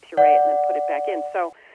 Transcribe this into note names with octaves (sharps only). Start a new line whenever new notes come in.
D5 F#5